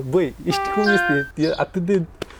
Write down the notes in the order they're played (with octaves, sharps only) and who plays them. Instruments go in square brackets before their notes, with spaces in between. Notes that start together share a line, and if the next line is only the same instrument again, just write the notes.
[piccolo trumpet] G4
[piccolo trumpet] F4 [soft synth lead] G6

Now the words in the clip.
Băi, știi cum este, e, e atât de